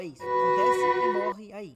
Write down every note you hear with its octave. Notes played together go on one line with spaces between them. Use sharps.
F#4 B4